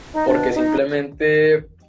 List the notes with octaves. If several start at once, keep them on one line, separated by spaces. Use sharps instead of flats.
D#4
B2 D4
D#4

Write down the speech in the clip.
porque simplemente